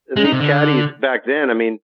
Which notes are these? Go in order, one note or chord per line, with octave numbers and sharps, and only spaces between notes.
G#3
D#4
C3
D3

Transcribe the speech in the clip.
And these caddies back then, I mean,